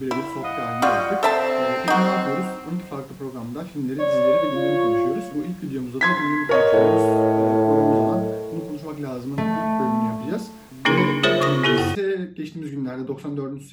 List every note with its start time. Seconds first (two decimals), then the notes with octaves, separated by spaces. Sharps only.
0.11 E4
0.43 D#5 F5 F#5
0.82 G3 F4 F#4
1.23 C4 A4 E5 A5
1.88 D#4 F#4
4.00 C#5 D5
4.55 F4
6.01 C6 G#6 B6
6.49 A#4 C#5 D#5
6.73 A2
9.38 A3
10.85 C#3 A#3 C#4 D#4 G#4 A#4
10.98 D4
11.23 F4 G#4 A#4 C5 C#5 E5
11.41 C#3 C#6 D#6 A#6
11.63 B3 E4 G4 A4
11.78 F#2 F#5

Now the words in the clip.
Birebir sohbet halinde yaptık. Ee, peki ne yapıyoruz? 12 farklı programda filmleri, dizileri ve gündemi konuşuyoruz. Bu ilk videomuzda da gündemi konuştuğumuz e, programımız olan Bunu Konuşmak Lazım'ın ilk bölümünü yapacağız. Ve ilk konumuz ise geçtiğimiz günlerde 94.